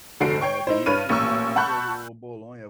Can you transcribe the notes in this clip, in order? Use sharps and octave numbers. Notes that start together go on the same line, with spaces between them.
F1 D3 A3 F#4 C7 D7
C#5 G5 C#6
D#4 E4 C5
G2 B4 C#5 F6 D#7
A1 A#2 C#6 E6
F#5 A5 B5 C#6 F#6 G6